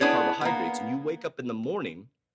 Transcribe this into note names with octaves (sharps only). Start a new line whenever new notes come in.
B3 D4 E4 G#4 B4 C#5
A#3 B3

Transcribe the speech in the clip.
of carbohydrates and you wake up in the morning,